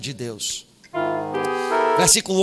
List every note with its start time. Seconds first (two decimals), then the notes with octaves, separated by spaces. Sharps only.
0.95 G#2 D#3 E4 F4
1.34 B3 G4 G#4
1.70 E4 A4 A#4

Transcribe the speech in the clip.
de Deus. Versículo